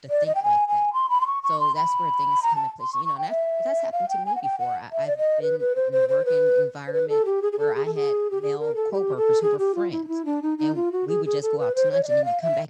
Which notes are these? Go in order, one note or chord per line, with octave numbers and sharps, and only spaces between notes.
D5
D#5
G5
G#5
G#5
C6
B5
C6
C#6
C#6
C6
B5
A#5
A5
C6
C#6
C#6
G5
E5
F5
G5
G#5
F#5
G5
F#5
E5
D5
D#5
B4
B4
C5
C5
C5
B4
C5
B4
A4
G4
G#4
G#4
A4
G#4
A4
G#4
G4
G#4
A#4
A4
G4
A4
G#4
G4
F4
E4
D#4
E4
D4
D#4
D#4
F4
F#4
G#4
G#4
A4
B4
C5
C#5
D#5
D5
F5
E5